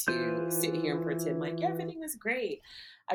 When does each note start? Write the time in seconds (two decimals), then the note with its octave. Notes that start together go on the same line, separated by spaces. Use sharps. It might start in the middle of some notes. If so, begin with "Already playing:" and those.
0.08 E3 F4 B4 C5 G6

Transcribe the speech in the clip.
to sit here and pretend like yeah, everything was great. I